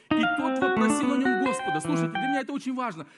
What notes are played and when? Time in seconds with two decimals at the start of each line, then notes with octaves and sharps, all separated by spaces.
0.11 D#4
0.23 F5
0.39 C4
0.62 F#4
0.77 A3
0.90 D4
1.03 B3
1.25 F#4
1.46 C5
1.59 G5
1.85 E3
2.15 G5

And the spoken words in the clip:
и тот вопросил о нем Господа. Слушайте, для меня это очень важно.